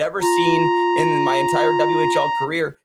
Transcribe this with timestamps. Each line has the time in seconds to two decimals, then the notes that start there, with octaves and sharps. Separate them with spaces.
0.22 F4 A#5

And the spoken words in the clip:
ever seen in my entire WHL career.